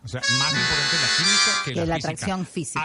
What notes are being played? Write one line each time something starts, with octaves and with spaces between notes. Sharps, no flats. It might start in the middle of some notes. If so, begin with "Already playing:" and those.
C#5
G#3 A3 F#4 G#4 B4 A5
G3 F4 G4 G#4 D6